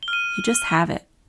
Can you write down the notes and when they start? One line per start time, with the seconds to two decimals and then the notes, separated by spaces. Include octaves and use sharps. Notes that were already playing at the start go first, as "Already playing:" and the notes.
0.03 G7
0.08 F6
0.13 D#7